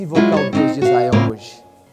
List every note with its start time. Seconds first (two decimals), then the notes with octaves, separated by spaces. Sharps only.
0.15 F#3 G#3 E4 F4
0.32 G3 C#5
0.53 C4 C#4 D#4
0.82 F#4 F5
1.12 A2 C#3 A#3 C4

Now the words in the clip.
invocar o Deus de Israel hoje.